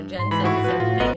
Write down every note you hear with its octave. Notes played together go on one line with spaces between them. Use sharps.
G#2 C6
E3 B5
A2 E4 F#4 C#6
F3 B4
A2 F4
G1 F#2 B3 D#5